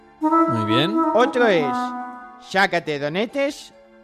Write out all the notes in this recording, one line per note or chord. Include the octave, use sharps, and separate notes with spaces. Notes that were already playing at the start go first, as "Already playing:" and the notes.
D#4
E4
E4
E4
D#4
C#4
C4
B3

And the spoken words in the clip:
Muy bien. Otro es Sácate Donetes,